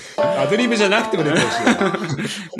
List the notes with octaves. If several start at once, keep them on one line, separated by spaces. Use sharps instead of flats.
A3 D5
G3 D5
G3 F4
A5
A3 A4
G3 F5
A3 F4
A#3
F4
C4
F4 G4